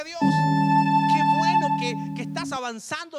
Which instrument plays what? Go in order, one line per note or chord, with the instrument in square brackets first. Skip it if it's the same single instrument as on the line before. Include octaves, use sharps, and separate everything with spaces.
[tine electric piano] D#3 G3 C#4 [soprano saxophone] A5